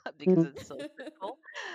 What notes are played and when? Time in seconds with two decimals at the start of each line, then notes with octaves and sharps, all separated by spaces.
0.26 F#3
0.36 E3